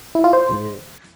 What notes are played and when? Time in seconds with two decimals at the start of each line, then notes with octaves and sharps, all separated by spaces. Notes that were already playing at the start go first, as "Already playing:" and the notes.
0.15 E4
0.24 F4
0.33 C5